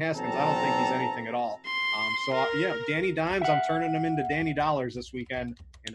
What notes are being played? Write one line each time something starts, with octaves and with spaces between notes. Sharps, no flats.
B1 E2 C4 A4 A5 A#5
C6
A#4
E5 F#5